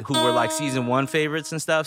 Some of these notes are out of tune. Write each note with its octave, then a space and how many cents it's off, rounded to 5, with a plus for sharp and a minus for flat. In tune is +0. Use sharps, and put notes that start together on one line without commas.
D#4 +25